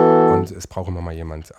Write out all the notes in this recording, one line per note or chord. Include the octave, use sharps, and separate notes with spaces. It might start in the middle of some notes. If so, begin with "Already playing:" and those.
Already playing: E3 B3 F#4 A4